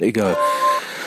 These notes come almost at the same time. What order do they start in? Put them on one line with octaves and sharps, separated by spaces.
F#5 D4 F4 C5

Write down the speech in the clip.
Egal.